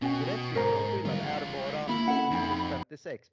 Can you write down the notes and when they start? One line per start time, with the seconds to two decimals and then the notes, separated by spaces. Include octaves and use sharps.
0.02 B2 C#4 F#4 G5
0.55 G#2 A#4 C5 A#5 A#6
1.05 D3 E3 G3 G#3 F4
1.88 D#3 A#3 E4 F4 B5
2.08 C#4 F#4 A4 F#5
2.31 F2 D#4 G5